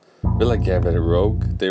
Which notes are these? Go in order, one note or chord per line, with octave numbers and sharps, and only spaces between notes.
A#1 F2 A2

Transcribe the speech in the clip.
We like Gambit and Rogue. They